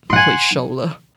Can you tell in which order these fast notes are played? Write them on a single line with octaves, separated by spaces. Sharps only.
C6 F#5 G#5